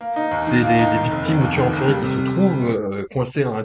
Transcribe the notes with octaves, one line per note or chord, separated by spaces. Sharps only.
A#3
D#4
D#2
D#3
A#3
D#4
D#3
F1
F1
D#2
D#3
F1
G3
C3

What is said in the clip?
C'est des, des victimes de tueurs en série qui se trouvent euh, coincés à un